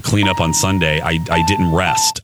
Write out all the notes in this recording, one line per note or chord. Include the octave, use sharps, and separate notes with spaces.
A#5
A5
A5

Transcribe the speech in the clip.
cleanup on Sunday. I I didn't rest.